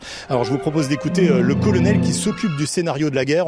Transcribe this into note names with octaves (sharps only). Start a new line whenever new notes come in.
G4 F5 F#5
C5 D#5
F3 G3 A3
F#2 B2 F3 A3 B3 A5
C#6 E6 F6 G#6